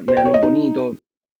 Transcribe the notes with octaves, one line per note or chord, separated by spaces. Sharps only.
C5
G5
C#5
D#5
D#4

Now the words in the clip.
me dan un bonito,